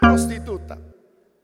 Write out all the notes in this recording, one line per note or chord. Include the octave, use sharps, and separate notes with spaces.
D#2 A#3